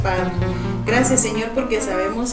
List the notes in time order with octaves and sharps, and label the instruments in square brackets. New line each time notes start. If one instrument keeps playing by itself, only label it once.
[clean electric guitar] F3 [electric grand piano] F#3
[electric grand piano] F#3
[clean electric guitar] A#2
[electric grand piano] G3
[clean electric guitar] D3 [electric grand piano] G#3
[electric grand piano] F#3
G3
G#3
[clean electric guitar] A#3
[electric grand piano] A3
[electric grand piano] B3 [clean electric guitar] D#4
[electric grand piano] C#4
C4
[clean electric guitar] D#4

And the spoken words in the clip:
Padre. Gracias Señor porque sabemos